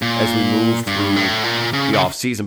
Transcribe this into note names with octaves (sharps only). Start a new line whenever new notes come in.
A#2
G2
A2
A#2
C#3
C#3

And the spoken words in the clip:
as we move through the offseason.